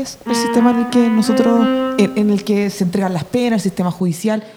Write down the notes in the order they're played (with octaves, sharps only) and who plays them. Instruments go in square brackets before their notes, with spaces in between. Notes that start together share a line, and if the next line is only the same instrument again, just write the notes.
[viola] A#3
B3
B3
C4
C4